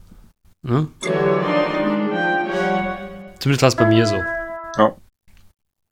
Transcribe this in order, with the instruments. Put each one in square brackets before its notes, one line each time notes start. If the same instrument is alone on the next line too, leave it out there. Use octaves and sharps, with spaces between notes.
[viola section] D3 E3 F#3 F#4 G4 C#5
D#3 F3 D4 D#4 D5 C6
G#3 D4
F3 G5
F3 G3 C#5 F#5
[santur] E4